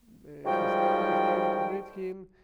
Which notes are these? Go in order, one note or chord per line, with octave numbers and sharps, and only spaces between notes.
D#2 G#2 F3 G3 F#4 G5